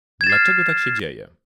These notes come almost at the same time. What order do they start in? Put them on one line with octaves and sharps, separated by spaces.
G#6 E7 A6 C7 F6